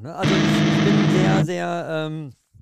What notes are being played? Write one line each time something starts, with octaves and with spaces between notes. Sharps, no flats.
D3 D#3 F#3 G#3 D#4 E4